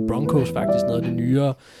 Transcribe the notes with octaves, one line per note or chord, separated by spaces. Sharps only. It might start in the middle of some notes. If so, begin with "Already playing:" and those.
Already playing: A2 A3
E2 B4
G3 E5
D5
E3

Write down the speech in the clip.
Broncos faktisk, noget af det nyere.